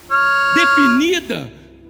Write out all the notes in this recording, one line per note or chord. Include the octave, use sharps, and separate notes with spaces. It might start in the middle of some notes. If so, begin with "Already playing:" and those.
C#5 F6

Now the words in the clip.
definida